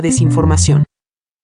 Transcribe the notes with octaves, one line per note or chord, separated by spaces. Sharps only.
C4
B2
D4
F2
D3